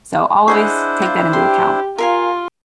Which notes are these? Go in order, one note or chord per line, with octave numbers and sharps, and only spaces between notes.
D4 E4 G#4 C5 D#5 F#5
F4 F#4
G4 C6
F4 A#4 F5 G#5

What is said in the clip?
So always take that into account.